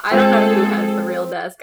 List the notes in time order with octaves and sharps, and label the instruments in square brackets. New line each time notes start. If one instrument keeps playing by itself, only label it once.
[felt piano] G#3 F4 [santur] C4 [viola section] G#4 A4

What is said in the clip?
I don't know who has the real desk.